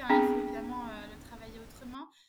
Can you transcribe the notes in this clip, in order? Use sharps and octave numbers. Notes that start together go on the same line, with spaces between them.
B3 C4 D4 G#4 G5